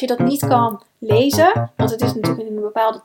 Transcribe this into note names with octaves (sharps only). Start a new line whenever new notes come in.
C#3 F3
A#2 C#3
A#2
G#2
A#2
G#2 C3
G#2 C3
C3 E3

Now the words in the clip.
je dat niet kan lezen, want het is natuurlijk in een bepaalde